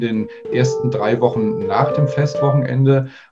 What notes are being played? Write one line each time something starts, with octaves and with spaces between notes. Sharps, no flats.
C4 A#4
A4
G4
F3 A4
A#2 G4
A4
A#2
A#4
D5
C4 C5
F3 D5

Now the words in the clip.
den ersten drei Wochen nach dem Festwochenende,